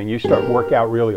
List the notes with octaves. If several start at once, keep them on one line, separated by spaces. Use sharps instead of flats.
G4 G#4 A#4